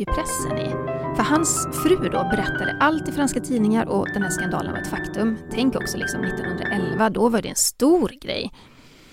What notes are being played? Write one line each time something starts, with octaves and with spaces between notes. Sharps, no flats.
E2 C5
C5
C3 D#3
D#5
E2 C5
E5
C3 D#3 B5
C6
E2 D#6
E6
C3 D#3
D#6
E2
G5
C3 D#3 F#6
G6
F#6
G2 G6
F#3
D#3
G2
D#3 F#3
G2
A6
D#3 F#3 F#6
G6
G2
A6
D#3 F#3
A6
E2
C3 F#3 A3
E2 A6
G6
C3 F#3 A3
A6
E2 A6
A6
C3 F#3 A3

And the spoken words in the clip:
ju pressen i. För hans fru då berättade allt i franska tidningar och den här skandalen var ett faktum. Tänk också liksom 1911, då var det en stor grej.